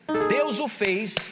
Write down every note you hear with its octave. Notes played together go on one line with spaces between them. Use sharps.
D#4
A4
G#4